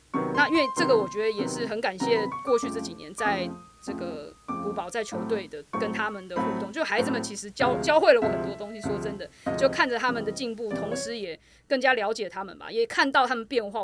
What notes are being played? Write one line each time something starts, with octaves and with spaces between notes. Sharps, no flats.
C3 D#3 F#3 B3 C#6
C6
C6
C3 D#3 F#3 B3 C6
C3 D#3 F#3 B3
C3 D#3 F#3 B3 A#5
B5
C#6
D6
F2 C#3 F3 A3
D6
F2 C#3 F3 A3 D#6
F2 C#3 F3 A3
F2 C#3 F3 A3 D6
A2 F#3 A3 C4
A2 F#3 A3 C4 C#6
A2 F#3 A3 C4 B5
A2 F#3 A3 C4
D2 C3 F3 G#3 F5
D2 C3 F3 G#3 E5
D2 C3 F3 G#3
D2 C3 F3 G#3 D#5
F2 C3 E3 G3
F2 C3 E3 G3 D5
C#5